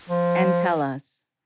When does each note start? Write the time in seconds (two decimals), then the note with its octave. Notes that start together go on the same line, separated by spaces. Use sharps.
0.09 F3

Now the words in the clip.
and tell us,